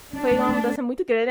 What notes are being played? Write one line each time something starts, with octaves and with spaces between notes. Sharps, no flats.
C#4 D4
A3
A3